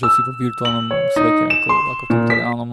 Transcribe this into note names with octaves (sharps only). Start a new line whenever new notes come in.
E6
F#7
C#5
D#4
E7
C6
A#2
B6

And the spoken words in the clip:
že si vo virtuálnom svete ako, ako v tomto reálnom.